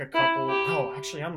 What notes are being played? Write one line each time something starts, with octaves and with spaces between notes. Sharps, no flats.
E4
G4